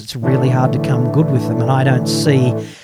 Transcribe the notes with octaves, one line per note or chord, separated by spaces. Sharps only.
A2 D3 E3 A3